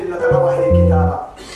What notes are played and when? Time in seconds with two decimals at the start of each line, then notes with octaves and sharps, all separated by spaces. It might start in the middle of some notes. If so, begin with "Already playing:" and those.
0.20 B4
0.31 C#3 C5
0.57 C5
0.70 F2
0.83 B4